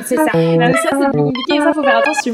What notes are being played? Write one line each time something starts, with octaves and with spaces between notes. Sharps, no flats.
D#4
E3
E5
C#4
D3
C6
D4
C#5
G#5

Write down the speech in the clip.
C'est ça. Bah de ouais, ça, c'est le plus compliqué et ça, faut faire attention.